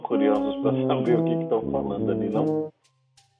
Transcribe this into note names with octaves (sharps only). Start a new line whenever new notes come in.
C#4
C3
E3
C#2
A2
D#3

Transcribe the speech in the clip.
curiosos pra saber o que estão falando ali, não?